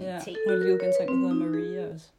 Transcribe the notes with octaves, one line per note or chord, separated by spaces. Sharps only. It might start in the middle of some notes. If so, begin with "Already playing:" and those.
A4
F#4
A#4
C#5
B4
C4
D#4
G#4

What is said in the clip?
Ja. Hun har lige udgivet en sang, der hedder Maria også.